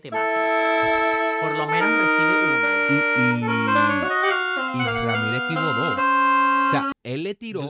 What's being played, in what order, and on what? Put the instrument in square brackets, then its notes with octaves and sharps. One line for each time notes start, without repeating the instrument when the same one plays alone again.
[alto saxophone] E4 [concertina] A4
[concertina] A4
[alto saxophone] D#4 [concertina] A#4
[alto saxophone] D4
[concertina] A4
[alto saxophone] C#4 [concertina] A#4
[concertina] C5
[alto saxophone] D4
[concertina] C#5
[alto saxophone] F#4
[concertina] D#5
[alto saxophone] G4 [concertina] F#5
[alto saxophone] F#4 [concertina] F5
[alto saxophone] C4
[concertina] F#5
[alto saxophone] A#3 [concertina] F5
[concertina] F#5
F#5
[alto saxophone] B3 [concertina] F5
[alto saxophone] C4 [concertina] F5
[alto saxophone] C#4 [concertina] C5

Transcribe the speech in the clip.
te maten. Por lo menos recibe una, dijo. Y, y, y Ramírez dos. O sea, él le tiró.